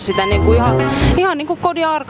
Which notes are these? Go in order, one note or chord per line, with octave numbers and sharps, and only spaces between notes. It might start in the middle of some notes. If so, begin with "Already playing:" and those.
C6
E2
A#2
C3
C#4
B1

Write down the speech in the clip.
sitä niinku ihan, ihan niinku kodin